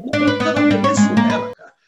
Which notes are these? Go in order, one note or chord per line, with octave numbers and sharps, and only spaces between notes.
D4
B4
B3
D4
G3
C#5
G#3
A#3
B4